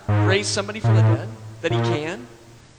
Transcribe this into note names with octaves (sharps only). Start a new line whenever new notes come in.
G#2
A#2
A2
A#2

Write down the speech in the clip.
raised somebody from the dead? That he can?